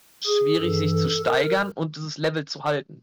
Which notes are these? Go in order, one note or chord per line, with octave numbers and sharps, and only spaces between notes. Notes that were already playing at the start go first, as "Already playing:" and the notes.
G#4
G2 E3 A4
A4
A#4